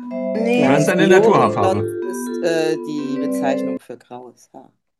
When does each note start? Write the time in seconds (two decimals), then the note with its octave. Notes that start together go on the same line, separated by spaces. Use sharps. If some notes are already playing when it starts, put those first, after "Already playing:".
Already playing: B3
0.11 G3 C5 E5
0.35 G3 B4 D5
0.58 G3 C5 E5
0.82 G3 B4 D5
1.06 F4
1.18 A4 C5
1.30 D4
1.54 F4 A4
1.78 F4 G4
2.02 B3 G4
2.26 F4 A4
2.50 F4
2.74 B3
2.98 C4 G4 B4
3.16 B4 D5
3.22 G3
3.35 B4 D5
3.46 C4
3.52 A4 C5